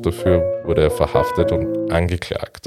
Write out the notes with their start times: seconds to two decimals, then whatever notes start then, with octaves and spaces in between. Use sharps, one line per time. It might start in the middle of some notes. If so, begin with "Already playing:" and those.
Already playing: A#2
0.18 C5
0.26 C#5
0.64 A#2 C5
0.90 B4
1.15 B4
1.39 A2 E3 C#5
1.65 C5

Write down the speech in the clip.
Dafür wurde er verhaftet und angeklagt.